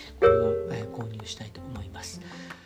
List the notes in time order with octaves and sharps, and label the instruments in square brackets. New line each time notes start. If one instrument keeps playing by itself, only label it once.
[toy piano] G4 G#4 A#4 C#5 E6